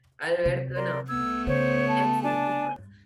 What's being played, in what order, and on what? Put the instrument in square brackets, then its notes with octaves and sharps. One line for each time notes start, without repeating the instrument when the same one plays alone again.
[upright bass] C3
[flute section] A#4 D5 C6
[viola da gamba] A3 B3 [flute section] E6 G#6
[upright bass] C#3 [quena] C5 [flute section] C#5
[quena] A5
[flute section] D4 A5 [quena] G#5